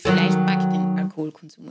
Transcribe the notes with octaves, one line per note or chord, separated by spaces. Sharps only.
D#3 F#3 A4